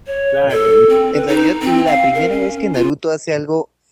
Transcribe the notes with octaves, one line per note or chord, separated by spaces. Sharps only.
C#5
A4
C4
B4
D#4
C4
F5
A#4
C#4
F4